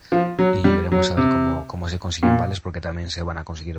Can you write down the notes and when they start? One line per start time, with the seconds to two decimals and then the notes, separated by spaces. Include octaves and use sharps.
0.12 F3
0.39 F#3
0.64 G3
0.92 F#3
1.17 C3
2.23 A#2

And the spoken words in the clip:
Y veremos a ver cómo, cómo se consiguen vales, porque también se van a conseguir